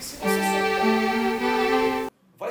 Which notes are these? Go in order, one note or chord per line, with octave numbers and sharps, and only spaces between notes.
G3 G4 A4
A3
A#3
B3 G4 A4
C4